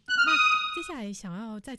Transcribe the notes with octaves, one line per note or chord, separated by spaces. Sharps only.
F#6
F6
D#6